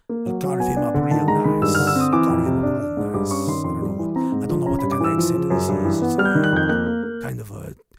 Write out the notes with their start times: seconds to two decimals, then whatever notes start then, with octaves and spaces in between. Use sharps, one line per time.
0.09 A#3
0.26 F#3
0.43 F#3
0.60 B3 G#5
0.77 D4
0.94 D3
1.11 D#3 A5
1.28 G#3 A#5
1.44 D#3 B5
1.62 G2 E6
1.75 F6
1.79 D3
1.87 E6
1.95 C4 D#6
2.13 E3 D6
2.30 F2
2.46 C3
2.63 D4
2.80 D4
2.97 G#2
3.14 G2 D6
3.31 C#4 C#6
3.47 D#3 C6
3.64 F2 C6
3.82 G3
3.99 E3
4.16 C4 A#5
4.32 G#2
4.49 F3
4.66 C#4 A#5
4.79 B5
4.83 G2
4.91 D6
5.00 E3 E6
5.18 F3
5.34 C#3
5.50 F#2
5.68 G2
5.85 E3
6.02 B3
6.18 G3 F6
6.25 G6
6.31 F#6
6.35 D#3
6.44 F#6
6.52 F2 G6
6.69 A#3 F#6
6.86 A#3
7.03 A#3